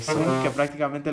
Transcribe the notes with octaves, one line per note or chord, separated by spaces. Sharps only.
D#3
A2
D3
C3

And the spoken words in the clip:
Zoom, que prácticamente